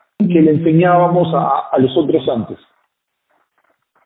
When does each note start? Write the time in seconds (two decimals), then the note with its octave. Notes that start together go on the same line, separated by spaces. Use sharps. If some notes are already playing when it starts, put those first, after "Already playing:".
0.20 G#3
0.24 F3
0.55 E3
1.81 C3